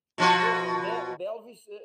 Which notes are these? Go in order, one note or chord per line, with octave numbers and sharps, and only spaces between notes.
B2 F3 F#4